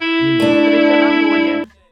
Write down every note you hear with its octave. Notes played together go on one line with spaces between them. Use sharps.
E4
A3 D4